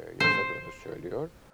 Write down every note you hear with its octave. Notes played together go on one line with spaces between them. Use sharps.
C5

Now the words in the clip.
yaşadığını söylüyor.